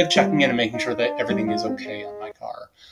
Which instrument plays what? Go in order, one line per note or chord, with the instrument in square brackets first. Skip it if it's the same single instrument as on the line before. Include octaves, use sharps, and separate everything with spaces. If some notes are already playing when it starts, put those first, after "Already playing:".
Already playing: [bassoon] F4
[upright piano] G3
[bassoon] D#4
D4
D4
[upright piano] G3 [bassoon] D#4
[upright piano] G#3 [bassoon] F4
[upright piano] C4
[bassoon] G#3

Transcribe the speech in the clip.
of checking in and making sure that everything is okay on my car